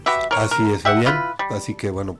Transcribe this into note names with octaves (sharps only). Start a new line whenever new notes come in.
F#4 G4 B4 E5
A#4 C#5
A#4
G4 E5 F#5
E4 F4 B4
G3